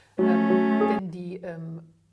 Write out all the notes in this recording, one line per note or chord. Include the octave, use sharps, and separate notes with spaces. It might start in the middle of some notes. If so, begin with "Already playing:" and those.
F#3 A3 C#4
F#3
G#4